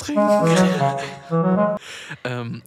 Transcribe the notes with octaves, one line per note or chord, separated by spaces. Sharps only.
G#3
G#3
E3
F#3
C#3
E3
F#3
G#3